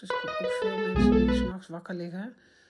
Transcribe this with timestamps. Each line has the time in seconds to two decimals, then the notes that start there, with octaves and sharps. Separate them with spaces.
0.10 B4
0.28 D#5
0.44 B4
0.62 A4
0.78 A4
0.94 B1 B2 G#3 B3 G#4
1.12 A4
1.28 B4